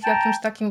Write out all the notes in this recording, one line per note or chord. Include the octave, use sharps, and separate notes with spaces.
G5 A5 A#5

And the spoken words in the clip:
w jakimś takim